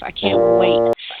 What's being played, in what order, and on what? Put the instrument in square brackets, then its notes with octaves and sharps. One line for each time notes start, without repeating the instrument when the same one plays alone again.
[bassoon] G2
A#2